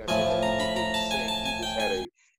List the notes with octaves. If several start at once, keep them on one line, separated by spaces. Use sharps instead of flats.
A2 F3 G#5
A#5
B5
A#5
A5
G#5
A5
G#5
G5
G#5